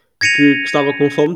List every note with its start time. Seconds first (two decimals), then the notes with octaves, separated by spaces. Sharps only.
0.21 G#6 A#6 C#7 D#7 F7